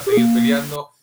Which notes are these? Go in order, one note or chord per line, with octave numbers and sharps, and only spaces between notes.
G4
G#4
A#3